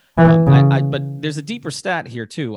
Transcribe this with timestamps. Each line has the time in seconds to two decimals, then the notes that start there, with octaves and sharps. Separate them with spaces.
0.18 E3
0.47 C#3